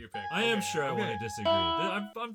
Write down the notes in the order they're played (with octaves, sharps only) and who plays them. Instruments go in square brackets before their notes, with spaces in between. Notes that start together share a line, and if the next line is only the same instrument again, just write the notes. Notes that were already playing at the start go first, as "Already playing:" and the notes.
[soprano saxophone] G#5
[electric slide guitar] E4 [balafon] E5 [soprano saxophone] F#5